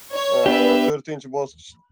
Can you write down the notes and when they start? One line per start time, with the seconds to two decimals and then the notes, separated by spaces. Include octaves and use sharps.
0.13 C#5
0.46 B3 D4 G4 B4 E5